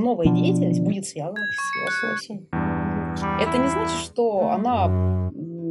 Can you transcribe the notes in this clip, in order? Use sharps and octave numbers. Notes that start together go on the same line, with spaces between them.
B2 F3 D4
G#6
C#6
C#7
F#6
E2 G2
G3
E4
A3
F#2